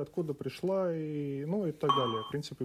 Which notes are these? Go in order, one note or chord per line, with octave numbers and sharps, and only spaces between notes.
C#6